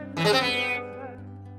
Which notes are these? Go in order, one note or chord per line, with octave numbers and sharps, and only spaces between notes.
E3
G#3
C4
B3